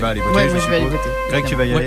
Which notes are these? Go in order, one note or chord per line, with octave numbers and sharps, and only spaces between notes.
C5
D#5
C5